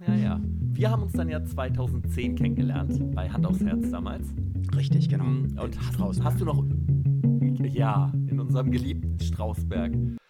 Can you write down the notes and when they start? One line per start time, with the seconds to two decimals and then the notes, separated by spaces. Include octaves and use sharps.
0.07 B2 G#3
0.26 E2
0.43 E2
0.61 B2
0.79 B2
0.97 E2
1.14 E2 B3
1.32 E2
1.51 E2
1.69 B2
1.87 E2
2.04 E2
2.22 D#2 B3
2.40 C#3 A#3
2.57 C#3 B3
2.76 D#2 C#4
2.89 C#3 B3
3.00 C#4
3.12 D#2
3.30 C#2
3.38 E3
3.47 C#2 F#3
3.61 C#2 G#3
3.72 A#3
3.83 C#2 B3
4.02 C#2
4.19 C#2
4.37 F#2
4.55 F#2
4.72 C#3
4.90 C#3 E3
5.09 C#3
5.27 C#3
5.44 C#2
5.62 C#2
5.81 B2
5.98 C#2 F#3
6.17 B2
6.35 C#2
6.53 C#3
6.70 E2
6.88 C#3
7.05 C#3
7.24 C#3 A#3
7.41 C#3 B3
7.59 C#3 C#4
7.78 C#3
7.95 C#3
8.13 C#3
8.31 C#3
8.49 C#3
8.66 E2 B3
8.85 E2
9.03 E2
9.20 E2
9.38 E2
9.57 E2
9.75 C#2 A#3
9.93 B2